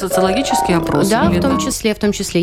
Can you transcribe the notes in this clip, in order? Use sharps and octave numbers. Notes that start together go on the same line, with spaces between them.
C#5 D5 E5 F#5
F#5 G5 A#5
E4
C2 F2
D#4 C#6